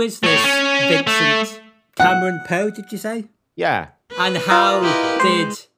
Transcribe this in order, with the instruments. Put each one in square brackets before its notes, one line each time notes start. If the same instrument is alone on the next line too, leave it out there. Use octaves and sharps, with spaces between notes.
[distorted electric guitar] A3 C#5
C#4
A3
[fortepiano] F#5
[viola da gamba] B4
[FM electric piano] F4 A#4 D#5
[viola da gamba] E4 G4 B4
[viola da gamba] G#3 [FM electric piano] C5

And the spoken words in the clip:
is this Vincent Cameron Poe, did you say? Yeah. And how did